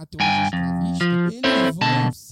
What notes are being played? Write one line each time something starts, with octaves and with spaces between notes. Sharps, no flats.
G2 G5 G#5
F2
F3
C4 E4 A4 C5 C#5
B2 D3 A5